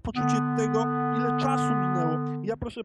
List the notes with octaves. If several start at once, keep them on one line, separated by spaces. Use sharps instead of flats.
D3 B3